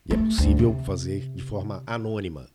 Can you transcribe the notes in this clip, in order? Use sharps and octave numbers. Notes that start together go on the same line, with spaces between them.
A3
D2
C3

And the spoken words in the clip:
E é possível fazer de forma anônima.